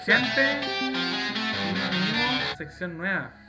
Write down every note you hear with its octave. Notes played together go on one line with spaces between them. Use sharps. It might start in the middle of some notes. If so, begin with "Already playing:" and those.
B3
A3
G4
F3
G#3
A3
G2
C2
D#3
D4
D3
B1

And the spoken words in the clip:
gente, tenemos sección nueva.